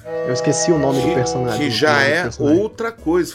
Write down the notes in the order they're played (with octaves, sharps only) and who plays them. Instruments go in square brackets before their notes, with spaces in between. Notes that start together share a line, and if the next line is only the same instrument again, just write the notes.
[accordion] E3 [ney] D#5
[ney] F#5
[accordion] F#3 [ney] E5